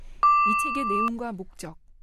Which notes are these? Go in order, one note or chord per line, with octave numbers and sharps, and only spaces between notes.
D6